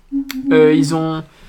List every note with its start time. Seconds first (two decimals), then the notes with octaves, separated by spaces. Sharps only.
0.12 C#4
0.33 C4
0.44 C#4
0.53 C4
0.74 C#4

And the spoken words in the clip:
Euh, ils ont